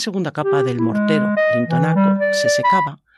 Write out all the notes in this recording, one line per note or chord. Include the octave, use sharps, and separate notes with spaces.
G4
E4
G#3
D#5
E3
G3
D5
D5
B5